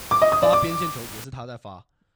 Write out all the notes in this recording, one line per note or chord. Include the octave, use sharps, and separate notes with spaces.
D6
D#5
D#6
D5
D6